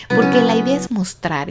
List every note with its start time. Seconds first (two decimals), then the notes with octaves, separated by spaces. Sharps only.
0.10 C#3 F#3 B3 E4 C#5
0.22 C#4
0.33 B3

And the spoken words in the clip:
Porque la idea es mostrar.